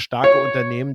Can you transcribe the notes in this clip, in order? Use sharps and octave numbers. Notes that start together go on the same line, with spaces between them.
C#5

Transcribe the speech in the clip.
starke Unternehmen,